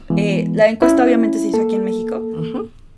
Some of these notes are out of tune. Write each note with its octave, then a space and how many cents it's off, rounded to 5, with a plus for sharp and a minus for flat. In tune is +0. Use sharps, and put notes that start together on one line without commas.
E3 +20 G#3 +0 B3 +0
C#4 -5 E4 +0
A#3 +0 A4 +0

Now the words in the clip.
Eh, la encuesta obviamente se hizo aquí en México.